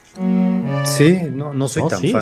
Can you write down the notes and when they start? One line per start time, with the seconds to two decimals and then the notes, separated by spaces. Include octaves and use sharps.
0.15 F#3 A#3
0.66 C#3 D5